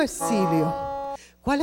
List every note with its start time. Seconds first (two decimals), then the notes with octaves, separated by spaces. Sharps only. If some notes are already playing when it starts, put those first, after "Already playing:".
0.20 E3 C#4
0.38 E3